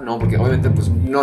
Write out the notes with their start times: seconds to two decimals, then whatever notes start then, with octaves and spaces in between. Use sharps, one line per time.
0.21 F1 A2 F3
0.35 G#2 B2
0.50 D1 F2 D#3
0.64 F2 G#2 D3 A3
0.86 F2